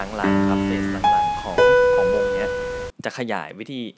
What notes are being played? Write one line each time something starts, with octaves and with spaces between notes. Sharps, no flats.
G2
G#5
B4